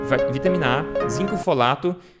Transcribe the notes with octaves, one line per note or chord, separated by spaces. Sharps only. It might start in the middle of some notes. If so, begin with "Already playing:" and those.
Already playing: G#3 C#4 G#4
C#5
G#3 C#4 G#4 C#5
C#5
C#3 F3 G#3 D#5
F5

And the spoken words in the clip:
vitamina A, zinco folato,